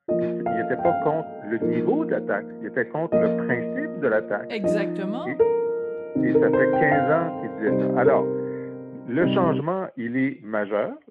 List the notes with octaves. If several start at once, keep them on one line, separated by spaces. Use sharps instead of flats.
F3 A#3 F4 D#5
F5
G5
F5
F3 A#3 D#4
F3 A#3 F4 D#5
F3 D#4 D#5
A#4
C3 D#3 C4 D#4
A#4
C5
G5
F5
C3 G3 D#4 C5
A#4
C3 G3 D#4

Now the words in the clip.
Puis, ils n'étaient pas contre le niveau de la taxe, ils étaient contre le principe de la taxe. Exactement. Et, et ça fait 15 ans qu'ils disaient ça. Alors, le changement, il est majeur.